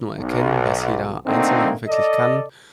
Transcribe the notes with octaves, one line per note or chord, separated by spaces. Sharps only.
B1
D3 A3 A#3 C4 D#4
A4 D5 D#5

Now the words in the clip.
nur erkennen, was jeder Einzelne auch wirklich kann,